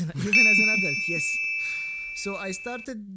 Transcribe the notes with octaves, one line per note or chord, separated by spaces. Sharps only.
D7 E7